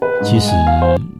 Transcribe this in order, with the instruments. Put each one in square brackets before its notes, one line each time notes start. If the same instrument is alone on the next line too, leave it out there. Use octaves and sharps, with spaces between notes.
[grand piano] B4
G#2
G#3
G#5
F5
C5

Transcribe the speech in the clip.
其实